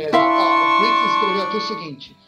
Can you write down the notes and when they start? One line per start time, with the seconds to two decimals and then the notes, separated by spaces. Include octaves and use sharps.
0.13 D4 E4 E5 F5 A5 C6 C#6